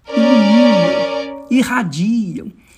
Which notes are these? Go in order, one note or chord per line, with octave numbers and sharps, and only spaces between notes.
C#4 A#4 D5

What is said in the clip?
iluminam, irradiam.